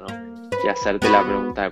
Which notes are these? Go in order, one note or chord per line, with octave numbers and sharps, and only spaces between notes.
A#3
B4
B3 F#4 B4